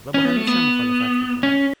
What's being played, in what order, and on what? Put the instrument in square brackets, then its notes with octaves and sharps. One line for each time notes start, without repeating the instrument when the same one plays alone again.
[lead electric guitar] C#4
B3
A3
B3
C#4